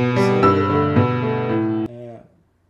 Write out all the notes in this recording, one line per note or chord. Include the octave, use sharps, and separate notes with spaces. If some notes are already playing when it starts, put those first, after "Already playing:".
Already playing: B2
G3
G2 E6
D3 A3
B2
A3
A2